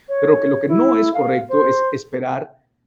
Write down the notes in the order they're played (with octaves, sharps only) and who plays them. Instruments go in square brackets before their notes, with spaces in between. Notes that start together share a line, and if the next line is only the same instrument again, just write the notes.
[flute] C#5
E4
F5
C5